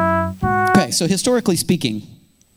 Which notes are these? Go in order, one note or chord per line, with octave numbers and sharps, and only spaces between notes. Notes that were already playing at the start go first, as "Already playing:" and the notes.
Already playing: F#2 E4
G#2 F#4